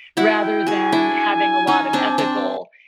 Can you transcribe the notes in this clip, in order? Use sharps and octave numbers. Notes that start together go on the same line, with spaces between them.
E4 F#4 F#5
G5
F#4 G#4 G#5
D4 E4
C#4 D#4
C4 D4
C4 D4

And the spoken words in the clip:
rather than having a lot of ethical